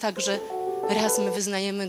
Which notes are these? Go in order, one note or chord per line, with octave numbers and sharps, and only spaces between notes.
C5
A4
F#4
G4
A4
B4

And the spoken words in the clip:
tak, że raz my wyznajemy